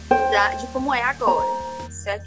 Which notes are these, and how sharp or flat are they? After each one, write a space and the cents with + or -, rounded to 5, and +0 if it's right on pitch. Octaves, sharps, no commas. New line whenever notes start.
C5 +15 G5 +0
C5 +0 A#5 +15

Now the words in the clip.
da, de como é agora. Certo?